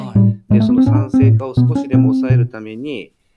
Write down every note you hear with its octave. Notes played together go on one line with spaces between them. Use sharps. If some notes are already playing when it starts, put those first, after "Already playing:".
A2 G3
A2 G#3
A3
B3
C4
A2 C#4
D4
C4
A2
B2 B3
C#4
B2 C4
B2